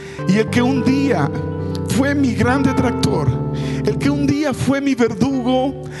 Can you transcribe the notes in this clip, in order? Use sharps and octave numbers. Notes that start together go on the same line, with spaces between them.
D3 C5
G2
D#3 B4
D#3
F#2 B4
A4
F#2
A4
C3 A#4
C3
F2 A4
A#4
A4
C3
D2
D2
C3
E3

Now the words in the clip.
Y el que un día fue mi gran detractor el que un día fue mi verdugo,